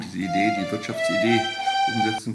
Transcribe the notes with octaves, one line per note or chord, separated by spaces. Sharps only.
F5
D5
E5
G5
G5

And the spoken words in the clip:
diese Idee, die Wirtschaftsidee umsetzen